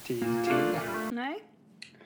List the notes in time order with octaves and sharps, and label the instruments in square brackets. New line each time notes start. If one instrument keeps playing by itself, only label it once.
[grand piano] A#2 [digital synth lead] A#3
[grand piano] A3 D4 F4 [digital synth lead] A#3
[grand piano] A#2 [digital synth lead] A#3
[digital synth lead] A3
G3
A3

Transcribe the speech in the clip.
tid till. Nej.